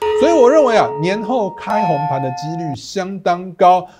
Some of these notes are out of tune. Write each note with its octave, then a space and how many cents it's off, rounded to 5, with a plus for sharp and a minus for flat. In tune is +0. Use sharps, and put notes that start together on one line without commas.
A4 -45 A#5 +0
F5 +30 A5 +0